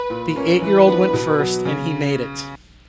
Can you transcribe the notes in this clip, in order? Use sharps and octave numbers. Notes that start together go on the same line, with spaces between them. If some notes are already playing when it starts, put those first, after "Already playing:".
Already playing: B4
A#2
A#3 C#4
E3 B4
B3 D4
B2
F#3 B3
C#3